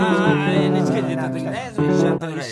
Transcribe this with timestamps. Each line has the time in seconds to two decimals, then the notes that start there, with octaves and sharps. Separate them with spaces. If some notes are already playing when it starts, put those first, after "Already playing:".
Already playing: F#3 G3
0.11 E3
0.26 D3
0.46 F#3
0.56 D3
0.86 C3
1.78 D3
1.88 F#3
1.99 E3